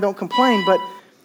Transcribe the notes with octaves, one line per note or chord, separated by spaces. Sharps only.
B5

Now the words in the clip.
don't complain. But